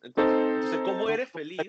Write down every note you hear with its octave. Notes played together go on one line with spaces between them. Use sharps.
C4 D#4 A4 C5